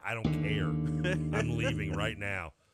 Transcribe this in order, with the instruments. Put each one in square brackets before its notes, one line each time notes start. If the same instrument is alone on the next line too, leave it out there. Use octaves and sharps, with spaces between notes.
[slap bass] D#2 D3